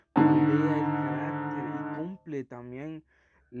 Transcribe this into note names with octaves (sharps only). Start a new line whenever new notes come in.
G#2 D3 D#3